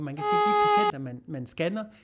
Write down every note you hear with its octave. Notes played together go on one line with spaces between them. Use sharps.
G#4